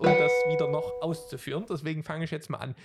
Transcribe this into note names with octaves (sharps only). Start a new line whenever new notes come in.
B4 F#5